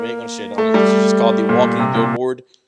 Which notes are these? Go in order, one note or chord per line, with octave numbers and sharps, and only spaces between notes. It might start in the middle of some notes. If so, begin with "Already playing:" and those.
Already playing: A#3
A3
G3
A#2
C3
A#2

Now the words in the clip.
We ain't gonna shit on you. This is just called the Walking Billboard